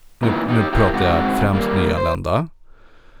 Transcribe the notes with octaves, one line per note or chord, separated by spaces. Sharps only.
A#2 E3 D#4
D#4 F4 G4
E4 G4 A4 A#4 D#5
G#2 C3 F#4 G4
G3 A#3
C5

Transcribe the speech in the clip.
Nu, nu pratar jag främst nyanlända.